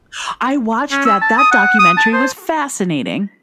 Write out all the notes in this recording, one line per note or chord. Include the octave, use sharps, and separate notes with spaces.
C#4
E6
A5
D#6
F#5
D#6
A5
C5